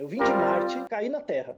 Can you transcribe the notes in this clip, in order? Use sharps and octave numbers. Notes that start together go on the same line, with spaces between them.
G3 C4 F4 G4 A#4